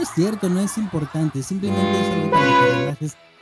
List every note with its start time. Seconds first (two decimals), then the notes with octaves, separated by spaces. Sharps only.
1.65 G2 G#3 F4
2.32 C#4 F4 B4 C#5